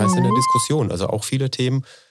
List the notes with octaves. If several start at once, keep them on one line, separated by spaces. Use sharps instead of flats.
C#6
A5
A#5
C6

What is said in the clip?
heiß in der mhm. Diskussion. Also auch viele Themen,